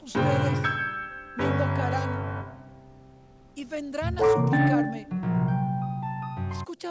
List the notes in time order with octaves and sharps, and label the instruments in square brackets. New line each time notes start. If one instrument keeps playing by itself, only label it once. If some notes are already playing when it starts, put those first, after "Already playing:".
[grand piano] G2 A#2 C#3 C5 G5
E6 G6 G#6 C#7
G1 G3 C#4
[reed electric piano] D#2 A2
A4 C#5 F#5 A#5 C6 D6
C3 E3 A#3
C#3 C#4 D4 G5 A6
D4
[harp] F#3
A#1
C3
G5
D#6
A5
D#6
F#2
C6